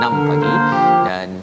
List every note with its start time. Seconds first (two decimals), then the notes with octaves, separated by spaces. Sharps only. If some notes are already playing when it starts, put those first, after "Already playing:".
Already playing: A#4
0.12 D3
0.42 A#3 C5
0.72 F3 G4